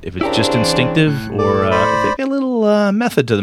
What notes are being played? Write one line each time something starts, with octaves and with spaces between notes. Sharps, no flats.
C#3 C4 D4 E4 G4 A#4
E3
A2 F#6
A4 D5 D6
C5 D5 B5